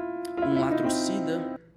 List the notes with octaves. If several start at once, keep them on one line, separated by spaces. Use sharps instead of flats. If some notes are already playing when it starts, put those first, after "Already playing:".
Already playing: E4 F4
F4
E4
F4
E4
D#4
C4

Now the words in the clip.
um latrocida,